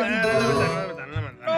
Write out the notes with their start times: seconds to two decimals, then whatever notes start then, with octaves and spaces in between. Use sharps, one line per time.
0.23 A3
0.31 C3
0.39 A#3
0.48 C#3
0.56 E3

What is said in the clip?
Lo mataron, lo mataron, lo mataron, lo mataron.